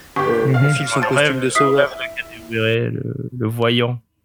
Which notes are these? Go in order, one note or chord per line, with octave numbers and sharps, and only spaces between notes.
G1 G4 C#6
F5 F6
C5 A5 A6
E4 D#6 B6 C7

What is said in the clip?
euh, Mhm. enfile son Le costume rêve- de Le, sauveur. rêve de Kadewere, le, le voyant